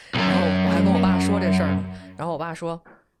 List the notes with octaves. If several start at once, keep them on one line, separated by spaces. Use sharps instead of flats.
B1 F#2